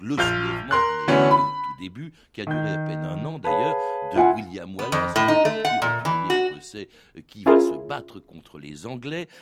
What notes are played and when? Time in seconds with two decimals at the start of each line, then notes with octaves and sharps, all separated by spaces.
0.18 A#1 F4 G6 F7
0.71 A#4 C6 F#6
1.08 D3 E3 A3 B3 C#4 F#4
1.31 B5
2.47 D#3 G6
3.45 G#4 B4 C#5 F5 A5
4.16 E4 F4 F#5 G#5
4.79 B3
4.92 F2
5.16 A2
5.28 D#4
5.45 A3
5.65 F#5
5.82 A#2
6.05 E3
6.30 F#4
7.46 C#4 E4 F4 G#4 A#4